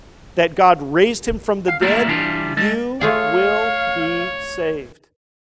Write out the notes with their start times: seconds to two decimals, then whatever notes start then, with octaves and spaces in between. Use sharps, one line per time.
1.67 F5
1.81 G3 A3 A#3 D4 E4 F4
2.08 E3 G3 D4 F4
2.57 G#3 A4
3.01 A3 F4 G#4 C#5 F5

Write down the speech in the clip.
that God raised him from the dead, you will be saved.